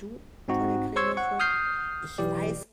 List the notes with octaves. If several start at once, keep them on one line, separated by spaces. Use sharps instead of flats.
G#2 C4 D#4 F#4
C5 C#5 C6 C#6 E6 G#6
F#5 C#6
D#6 F6 G6 C7
B1 E3 G4 D5